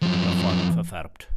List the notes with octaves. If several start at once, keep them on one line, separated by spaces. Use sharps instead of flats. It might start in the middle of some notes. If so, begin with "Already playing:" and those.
F#2 F3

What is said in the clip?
verformt, verfärbt.